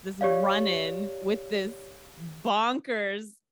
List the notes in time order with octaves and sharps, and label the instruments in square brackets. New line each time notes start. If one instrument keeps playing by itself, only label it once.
[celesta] G4 C#5 D5 F5